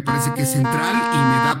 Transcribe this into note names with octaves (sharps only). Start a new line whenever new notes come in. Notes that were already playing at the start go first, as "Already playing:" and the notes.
A#3
C4
A#3
A#3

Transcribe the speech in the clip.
parece que es central y me da